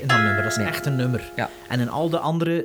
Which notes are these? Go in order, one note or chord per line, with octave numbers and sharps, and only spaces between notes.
F4 G#4 E5